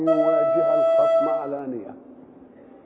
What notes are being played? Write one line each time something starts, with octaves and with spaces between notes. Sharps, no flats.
E5